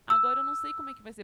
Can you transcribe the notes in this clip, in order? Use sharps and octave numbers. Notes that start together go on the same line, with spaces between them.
E6